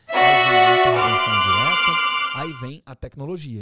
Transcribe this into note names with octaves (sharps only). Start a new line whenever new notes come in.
F#4 D5 E5
C6 D6 F6 F#6